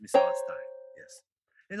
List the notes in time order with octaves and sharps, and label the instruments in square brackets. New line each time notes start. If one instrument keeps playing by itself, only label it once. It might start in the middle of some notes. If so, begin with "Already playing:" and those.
[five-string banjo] C5 C#5 G5 A#5